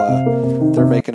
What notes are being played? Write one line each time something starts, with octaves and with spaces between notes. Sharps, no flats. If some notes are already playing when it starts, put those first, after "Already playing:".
Already playing: F5
C3
A#3
C3
D#3
C3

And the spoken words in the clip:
uh, they're making